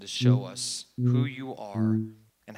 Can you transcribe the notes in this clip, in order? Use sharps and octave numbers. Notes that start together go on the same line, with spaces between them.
B2
B2
A2